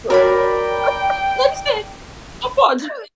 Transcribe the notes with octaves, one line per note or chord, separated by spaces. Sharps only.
F#4 A#4 C#5 D5 G5 B5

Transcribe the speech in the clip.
Deve ser. Só pode.